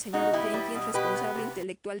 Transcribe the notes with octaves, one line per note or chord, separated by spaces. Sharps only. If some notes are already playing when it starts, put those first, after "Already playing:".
B2 D#4 F#4
B3 E4 G4
G3
B2
B2 G4 B4
B3
C3